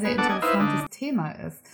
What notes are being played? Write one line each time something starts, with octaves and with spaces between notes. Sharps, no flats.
G#4 B4
B3 D4 A4 F#5 A5 D6
D#5 G#5
D#4 E4 B4 C5 E5 F5
D3 D4 D#4